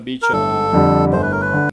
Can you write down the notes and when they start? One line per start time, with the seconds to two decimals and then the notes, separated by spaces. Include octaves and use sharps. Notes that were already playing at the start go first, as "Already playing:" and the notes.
0.22 A#4
0.32 G1 A4
0.73 F2 D3 G3
1.12 G1 C5
1.22 B4
1.32 A#4
1.41 B4
1.54 D3